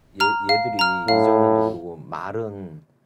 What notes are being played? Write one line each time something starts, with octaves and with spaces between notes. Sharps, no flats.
A#5 F6
F5
A#5 F6
A2 F5